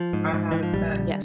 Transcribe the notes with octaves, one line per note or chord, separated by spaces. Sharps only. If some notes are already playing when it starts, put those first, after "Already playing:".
Already playing: F3
G#2
G#2
G#2 E3
F3
A#1 G3
A#1